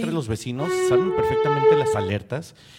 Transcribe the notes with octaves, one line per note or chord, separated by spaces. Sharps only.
F#4
A4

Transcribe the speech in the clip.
entre los vecinos saben perfectamente las alertas